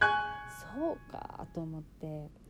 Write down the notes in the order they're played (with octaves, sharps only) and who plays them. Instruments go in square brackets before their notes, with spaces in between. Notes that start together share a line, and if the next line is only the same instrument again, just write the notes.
[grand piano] G#5 C#6 F#6 G#6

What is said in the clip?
そうかと思って。